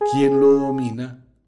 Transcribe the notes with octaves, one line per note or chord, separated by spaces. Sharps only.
G#4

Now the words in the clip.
¿Quién lo domina?